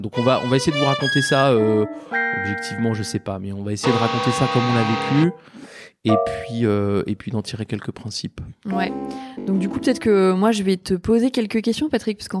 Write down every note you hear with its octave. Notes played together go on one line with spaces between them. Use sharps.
B4
D5
G#6
D4 D#4 E5
A#3 A#4 G5 G6 A#6 C7
G#2 C#3 A#3 B4 G5
A#4 C#5 E5 F5 D6
C#2 F5
C4
G1
D#1 E4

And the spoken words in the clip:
Donc on va on va essayer de vous raconter ça. euh, objectivement, je sais pas, mais on va essayer de raconter ça comme on l'a vécu, et puis euh, et puis d'en tirer quelques principes. Ouais. Donc du coup, peut-être que moi, je vais te poser quelques questions, Patrick, parce qu'en